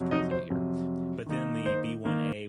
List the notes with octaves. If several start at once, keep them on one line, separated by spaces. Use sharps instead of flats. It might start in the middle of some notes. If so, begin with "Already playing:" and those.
Already playing: F2 C3 F#3
D#4 D#5
C5
F2 C3 F#3
D#3 A#3 D#4
C5
D#3 A#3 D#4